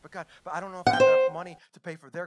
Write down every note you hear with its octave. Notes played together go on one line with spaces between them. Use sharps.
F#5
G5
C5